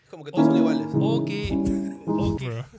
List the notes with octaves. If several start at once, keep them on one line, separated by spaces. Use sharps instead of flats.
D#3 A#3 C#4 E4
C#3 E3 G#3 D#4
G3 C#4 E4
E3 G#3 D#4